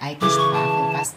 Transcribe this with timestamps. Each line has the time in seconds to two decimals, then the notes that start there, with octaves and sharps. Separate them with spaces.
0.21 C#3 E3 D6
0.38 C#6
0.54 A5